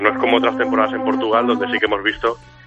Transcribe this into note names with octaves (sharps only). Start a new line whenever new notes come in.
C4
B3
B3